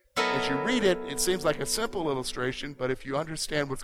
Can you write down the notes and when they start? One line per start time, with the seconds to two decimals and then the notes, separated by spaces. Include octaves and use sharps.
0.16 F#3 B3 E4 A4 A#4 D#5